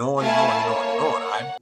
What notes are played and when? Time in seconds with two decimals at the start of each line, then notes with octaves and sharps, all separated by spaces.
0.19 A3 E4 F5 G#5 A5
0.60 A#3 C#5
1.23 F#5